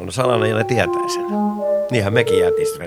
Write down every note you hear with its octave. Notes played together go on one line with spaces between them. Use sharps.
F#4
G5
F4
G#3
D5
A#4
A4